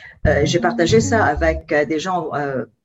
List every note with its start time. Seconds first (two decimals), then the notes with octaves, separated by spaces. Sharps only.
0.25 E2 A#2 F3
0.42 C3 D#3 F3 F#3
0.59 A#3
0.89 A2 C3 D#3 E3
1.01 G2 C#4
1.36 C#2